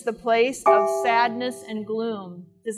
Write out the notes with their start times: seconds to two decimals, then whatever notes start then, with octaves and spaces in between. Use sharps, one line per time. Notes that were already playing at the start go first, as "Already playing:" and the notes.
0.66 G4 E5 G5 G#5 D6